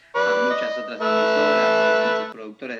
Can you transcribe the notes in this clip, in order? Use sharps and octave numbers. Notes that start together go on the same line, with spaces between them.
B4 D5
D#5
A3 B4 E5